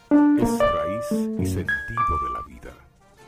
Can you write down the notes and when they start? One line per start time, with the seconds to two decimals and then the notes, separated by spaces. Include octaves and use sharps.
0.11 D4
0.42 A#3
0.60 D5
1.11 A3
1.39 F#2
1.69 G#6
1.97 D6